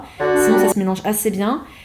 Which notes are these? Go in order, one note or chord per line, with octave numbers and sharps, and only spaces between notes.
D3 F#4
D4
G3